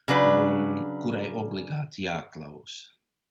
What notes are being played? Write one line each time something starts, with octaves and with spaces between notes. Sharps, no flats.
C#3 F#3 D4 B4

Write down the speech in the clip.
un kurai obligāti jāklausa.